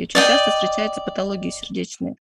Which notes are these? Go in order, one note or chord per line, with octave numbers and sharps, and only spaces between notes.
D5 D#5 G5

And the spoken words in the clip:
Очень часто встречаются патологии сердечные.